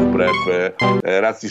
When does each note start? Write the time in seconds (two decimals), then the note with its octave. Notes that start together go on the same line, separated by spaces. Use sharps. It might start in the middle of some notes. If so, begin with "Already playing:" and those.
Already playing: E2 B2 G3
0.27 C6
0.33 C#6
0.79 B2 G3 C6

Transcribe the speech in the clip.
wbrew e, racji